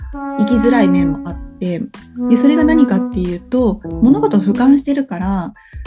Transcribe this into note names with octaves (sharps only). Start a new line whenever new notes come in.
C#4
B3
E3
D3
B3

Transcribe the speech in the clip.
生きづらい面もあってでそれが何かっていうと物事を俯瞰してるから